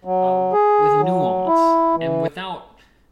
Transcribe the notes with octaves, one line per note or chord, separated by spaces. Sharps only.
F#3
G#4
F#3
E4
E3